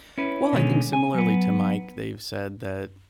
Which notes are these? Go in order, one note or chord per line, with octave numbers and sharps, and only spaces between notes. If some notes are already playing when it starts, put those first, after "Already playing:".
C#4 E4 B4
B2 D3 D#3 G#3 C#4
G#5
F#3 B3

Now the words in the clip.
Well, I think similarly to Mike, they've said that,